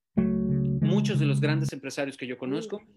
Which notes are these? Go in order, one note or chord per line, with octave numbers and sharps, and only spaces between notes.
C#2 F#3 A3
C#3
C#3 E3 G#3
C#3